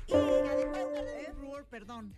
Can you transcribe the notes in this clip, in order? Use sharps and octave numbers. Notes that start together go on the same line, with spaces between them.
D4 C5